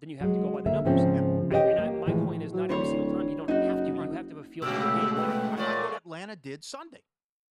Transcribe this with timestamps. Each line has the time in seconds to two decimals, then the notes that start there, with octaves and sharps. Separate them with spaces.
0.21 F#3 G#3
0.66 D3 A#3 E5
0.85 G#2 C#3 F3 C4 C#4
1.52 G4 B4 C#5 D#5 F5 G5
1.78 A#3
2.06 A2 E3 F3 G#3
2.53 F#3
2.69 D1 G3 C5 C#5
3.48 F#1 D#4 F#4
4.62 A#2 C#3 G#3 A3 G4 F#5 E6
5.16 B4 G5
5.58 A#2 A4 C#5 D5 F5 G#5 C#6